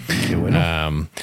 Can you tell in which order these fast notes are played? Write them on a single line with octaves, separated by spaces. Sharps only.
E3 F#2 A#2 D3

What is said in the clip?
Qué bueno.